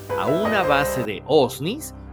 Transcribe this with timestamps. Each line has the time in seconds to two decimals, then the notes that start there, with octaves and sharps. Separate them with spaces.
0.09 C#2 B4
0.27 E5
0.45 C#2 D#5
0.64 C5
0.81 G3 C5